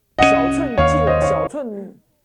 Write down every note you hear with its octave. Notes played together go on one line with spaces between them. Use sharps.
C2 C3 F#3 C#4 D#5 F#5
D#2 D#3 A#3 C#5 F5
C5 D#5
C#5 F5